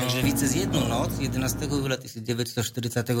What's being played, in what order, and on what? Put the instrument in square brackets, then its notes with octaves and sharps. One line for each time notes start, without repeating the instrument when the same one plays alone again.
[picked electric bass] B1 A2 A#3 C#4